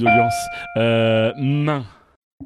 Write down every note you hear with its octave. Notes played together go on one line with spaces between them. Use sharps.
F5 D7